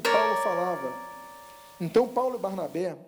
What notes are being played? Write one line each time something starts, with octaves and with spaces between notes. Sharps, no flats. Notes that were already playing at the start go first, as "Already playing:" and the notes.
A#4 C#5 D5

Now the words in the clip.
Paulo falava. Então Paulo e Barnabé,